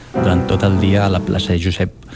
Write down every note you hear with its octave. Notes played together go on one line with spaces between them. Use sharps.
C2 B2 G3 C4 F#4
G2 D#3 F#3 A3